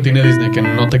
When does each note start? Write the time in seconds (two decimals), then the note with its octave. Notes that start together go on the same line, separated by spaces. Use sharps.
0.24 E4
0.65 D4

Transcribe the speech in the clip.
tiene Disney, que no te